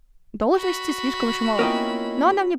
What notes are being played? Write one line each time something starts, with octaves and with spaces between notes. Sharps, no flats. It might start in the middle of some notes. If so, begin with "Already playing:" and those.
F#4 B5
A#3 B3 C#4 E4 F4 A#4 D#5 G5